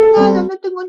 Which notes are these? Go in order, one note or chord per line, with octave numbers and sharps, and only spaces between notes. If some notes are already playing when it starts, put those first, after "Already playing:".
Already playing: A4
G3 C4